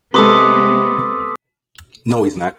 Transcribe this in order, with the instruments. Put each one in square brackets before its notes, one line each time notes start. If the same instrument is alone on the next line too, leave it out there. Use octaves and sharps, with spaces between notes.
[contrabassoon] C3 [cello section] G#3 B3 [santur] A4 B4 [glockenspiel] C6 D6 D#6